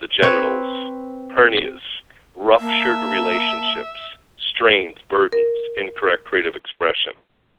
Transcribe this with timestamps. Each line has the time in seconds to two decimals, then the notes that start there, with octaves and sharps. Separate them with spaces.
0.22 C4 B4 C#5
2.60 A#3 E5 A5
5.32 A#4